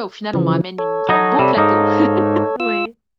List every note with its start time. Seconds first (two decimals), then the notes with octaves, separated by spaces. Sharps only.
0.33 C#3 E3 F3
0.78 A4 C#5
1.09 F#3 D#4
1.39 C3 G3
1.57 G#2 A#3 D#4
2.60 F4 E6